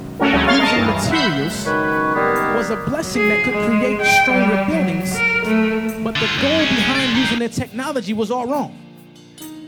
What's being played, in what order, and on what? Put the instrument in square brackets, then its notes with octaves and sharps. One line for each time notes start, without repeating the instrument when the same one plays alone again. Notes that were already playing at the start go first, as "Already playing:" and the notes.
[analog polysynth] A3 C#4 F#4 A#4
D2 F#3 G#3 A3 C#4
C#5 F5 C6 F6 A6
A#4 D#5 F5 A5 A#5
G2 E3
E5 F#5 B5 C6 G6
[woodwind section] F#2 D#3 B4 C#5
D#3 G3 A#3 B3
[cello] G#4
G#3
G5
G3
F#3
A#4
A3
[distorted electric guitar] D3 F4
F#2
G#3 C#4
D5 C6
D#4 G4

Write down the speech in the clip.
of using materials was a blessing that could create stronger buildings, but the goal behind using the technology was all wrong.